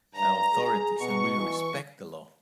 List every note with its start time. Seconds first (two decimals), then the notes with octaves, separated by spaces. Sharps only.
0.14 G2 A#5
0.53 G#4
0.99 B2 C#6
1.36 E3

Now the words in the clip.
uh, authorities, and we respect the law.